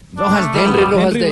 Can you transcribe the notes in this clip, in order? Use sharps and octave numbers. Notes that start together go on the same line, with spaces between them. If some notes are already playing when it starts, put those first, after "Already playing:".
D4
A3
G3
B3
G3